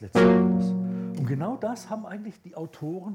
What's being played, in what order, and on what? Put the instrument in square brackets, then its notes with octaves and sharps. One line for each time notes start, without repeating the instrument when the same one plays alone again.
[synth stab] A#2 F#3 A#3